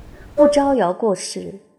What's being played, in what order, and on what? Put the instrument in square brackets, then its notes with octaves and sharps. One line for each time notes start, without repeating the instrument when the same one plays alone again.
[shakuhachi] D5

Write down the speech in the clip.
不招摇过市，